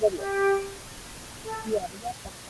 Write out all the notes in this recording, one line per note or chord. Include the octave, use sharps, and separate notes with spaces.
G4
A4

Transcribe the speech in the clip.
de Dios. Y había pasado